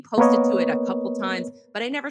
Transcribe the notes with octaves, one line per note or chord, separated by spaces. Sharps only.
A#3 B3 A#4 B4 C#5 D#5